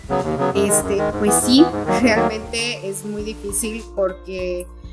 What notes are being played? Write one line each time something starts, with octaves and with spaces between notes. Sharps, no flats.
C#3 F#3 B3
D#2
C#3 F#3 B3
F#2
D#3 G#3
F#2
D#3 G#3
G#2
E3 B3
G#2
E3 B3
G#2
D#3 F#3 A#3
G#2
D#3 F#3 A#3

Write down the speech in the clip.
Este, pues sí, realmente es muy difícil porque